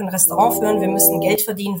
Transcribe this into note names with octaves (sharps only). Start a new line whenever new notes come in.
E2 E3 G3